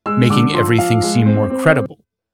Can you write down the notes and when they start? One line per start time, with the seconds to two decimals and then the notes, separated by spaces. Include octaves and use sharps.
0.06 G#3 E6
0.30 D3 D6
0.54 F3 C6
0.78 F3 F5
1.02 G#3
1.26 C4
1.50 C4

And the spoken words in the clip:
making everything seem more credible.